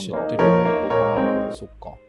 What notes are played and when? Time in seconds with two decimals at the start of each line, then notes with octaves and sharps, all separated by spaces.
0.13 A#3 D#4
0.39 F3 A#4 C#5
0.65 A#3 D#4
0.90 A#2 A#4 C#5
1.16 G#3 C4 D#4